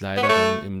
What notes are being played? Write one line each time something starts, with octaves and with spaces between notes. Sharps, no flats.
B3
C#5
A3